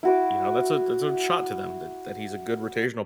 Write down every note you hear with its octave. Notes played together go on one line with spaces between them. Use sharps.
E4 F#4 D6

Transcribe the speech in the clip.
you know that's a that's a shot to them that, that he's a good rotational